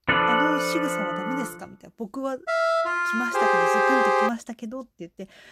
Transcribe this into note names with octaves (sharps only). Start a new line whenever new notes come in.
F3 D4 A4 B4 D5
E5 F5
F4
G4 G#4 C5